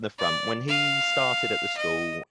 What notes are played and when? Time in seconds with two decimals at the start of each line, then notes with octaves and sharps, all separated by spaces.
0.19 D5
0.69 F5
1.77 D#5